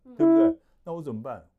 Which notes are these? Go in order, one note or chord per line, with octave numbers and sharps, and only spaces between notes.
E4